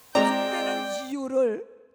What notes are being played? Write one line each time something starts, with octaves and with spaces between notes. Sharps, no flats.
G#3 C4 D5 G5 A#5